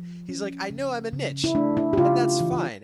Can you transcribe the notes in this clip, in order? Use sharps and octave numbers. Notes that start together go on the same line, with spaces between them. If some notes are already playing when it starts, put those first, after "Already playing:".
Already playing: F3
C#4
C#3
C#3
E4
A3 D4
E4
G4
C#3 F4
E3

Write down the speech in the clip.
he's like i know i'm a niche and that's fine.